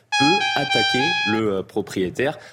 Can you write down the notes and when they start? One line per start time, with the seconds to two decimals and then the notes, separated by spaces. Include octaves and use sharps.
0.13 G#5
0.41 G5
0.70 G5
1.00 G#5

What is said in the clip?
peut attaquer le propriétaire.